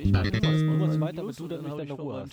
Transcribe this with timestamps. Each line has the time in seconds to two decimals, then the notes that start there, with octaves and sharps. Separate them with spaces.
0.05 G2
0.14 F#2
0.24 G2
0.33 A2
0.43 D#3